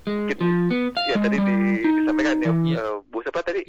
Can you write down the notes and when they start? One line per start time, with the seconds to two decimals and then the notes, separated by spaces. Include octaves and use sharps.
0.07 G#3
0.41 F3
0.71 B3
0.97 F5
1.15 G#3
1.38 G3
1.84 D#4
2.45 E3